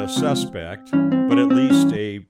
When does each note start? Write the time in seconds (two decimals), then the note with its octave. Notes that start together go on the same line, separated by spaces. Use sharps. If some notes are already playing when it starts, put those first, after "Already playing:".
Already playing: C4
0.16 C#2 C3 F3
0.93 G2 E3 C#4
1.12 C4
1.31 C#4
1.50 C4
1.70 G2 E3 C#4